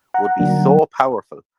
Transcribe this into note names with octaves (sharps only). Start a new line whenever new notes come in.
F#5 A#5
D3 F#3 A#3 D4